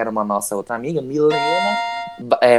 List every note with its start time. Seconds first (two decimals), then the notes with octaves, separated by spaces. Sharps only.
1.30 F5 A#5